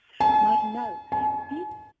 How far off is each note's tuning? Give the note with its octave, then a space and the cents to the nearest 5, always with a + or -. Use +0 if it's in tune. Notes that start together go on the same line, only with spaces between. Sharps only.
G#5 +45
G#5 +40